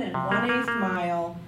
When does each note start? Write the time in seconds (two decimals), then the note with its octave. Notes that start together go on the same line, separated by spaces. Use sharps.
0.14 C3
0.31 A#3
0.49 A#3
0.68 A#3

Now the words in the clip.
and one-eighth mile